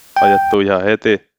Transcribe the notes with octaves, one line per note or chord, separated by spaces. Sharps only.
G5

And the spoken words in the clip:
ajettu ihan heti.